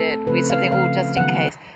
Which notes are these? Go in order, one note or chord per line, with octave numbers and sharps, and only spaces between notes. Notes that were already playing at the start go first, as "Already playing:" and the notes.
Already playing: A3 C4 A4
C#3 F3 A3 C4 B4
F5
C#3 F3 A3 C4 F5
D#3 F#3 B3 F#5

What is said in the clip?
it. We sort of think, oh, just in case.